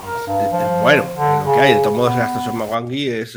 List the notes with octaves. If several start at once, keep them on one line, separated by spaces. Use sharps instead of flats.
A#4
G2
F3
D3
C#3
B3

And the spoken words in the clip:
Eh, eh, bueno, lo que hay, de todos modos, la estación Mawangi es.